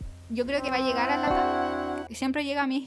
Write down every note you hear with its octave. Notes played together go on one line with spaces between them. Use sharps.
C4
E4 F#5
D4 F#4